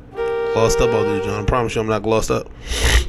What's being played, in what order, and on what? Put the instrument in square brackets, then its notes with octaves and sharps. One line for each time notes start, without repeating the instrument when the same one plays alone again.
[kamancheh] G4 A#4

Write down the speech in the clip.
glossed up all this, John. I promise you I'm not glossed up.